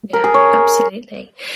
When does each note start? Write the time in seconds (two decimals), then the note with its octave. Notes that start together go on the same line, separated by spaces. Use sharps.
0.13 A#4
0.24 G#4
0.34 C#5